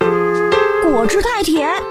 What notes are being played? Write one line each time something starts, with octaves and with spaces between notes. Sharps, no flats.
G#4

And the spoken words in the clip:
果汁太甜，